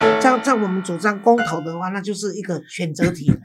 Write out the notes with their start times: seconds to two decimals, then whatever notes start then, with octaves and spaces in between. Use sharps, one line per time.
0.01 G#1 A3 A4 C#5
1.38 F5 F#6